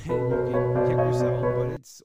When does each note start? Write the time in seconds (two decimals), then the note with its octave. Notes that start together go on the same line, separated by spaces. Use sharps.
0.09 B2 A4 B4
0.31 B2 A#4 C5
0.53 B2 B4 C#5
0.75 B2 C5 D5
0.98 B2 C#5 D#5
1.20 B2 C5 D5
1.43 B2 B4 C#5